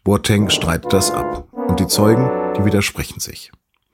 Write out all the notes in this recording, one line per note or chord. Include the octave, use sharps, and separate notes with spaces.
E2 G2 A#2 D3 D#3 F#3
D2 G#2 F4 B4
A#3 B3 C#4
F2 F#3 D4 A4 B4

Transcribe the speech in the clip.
Boateng streitet das ab. Und die Zeugen, die widersprechen sich.